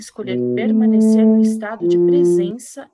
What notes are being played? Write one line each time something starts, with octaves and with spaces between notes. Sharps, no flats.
B2
A3
F3